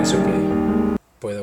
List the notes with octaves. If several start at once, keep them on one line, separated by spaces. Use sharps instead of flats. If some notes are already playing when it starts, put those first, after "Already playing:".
Already playing: F#1 F#2 D#3 D5
G3
D#3
D#2
G#3